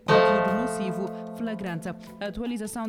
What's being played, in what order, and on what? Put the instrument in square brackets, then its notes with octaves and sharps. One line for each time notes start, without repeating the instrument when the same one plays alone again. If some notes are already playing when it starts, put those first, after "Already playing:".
[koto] F3 A3 D#5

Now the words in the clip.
conteúdo nocivo flagrante. A atualização